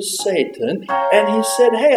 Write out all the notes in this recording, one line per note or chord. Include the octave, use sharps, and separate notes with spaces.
G#5
C#5 F5 G5 A#5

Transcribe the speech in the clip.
Satan, and He said, hey,